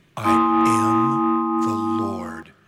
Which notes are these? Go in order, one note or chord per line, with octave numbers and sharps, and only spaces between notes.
A#3 E4 G#5 C6 D#6